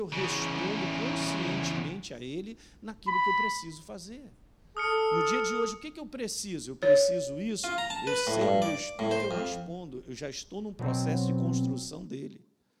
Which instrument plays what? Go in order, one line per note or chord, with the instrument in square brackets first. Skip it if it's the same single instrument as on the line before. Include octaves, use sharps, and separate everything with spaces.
[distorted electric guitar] E2 C#3
[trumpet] B5
[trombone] A4 [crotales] D#6 F6 C#7
[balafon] C#5
[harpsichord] F4
A#5
A5
B4
A2
G2
D5
A2
C5
F2
[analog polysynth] B2 F#3 C4